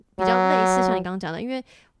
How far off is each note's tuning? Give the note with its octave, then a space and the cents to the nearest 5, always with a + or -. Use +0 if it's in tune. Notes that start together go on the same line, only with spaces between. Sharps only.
F#3 +15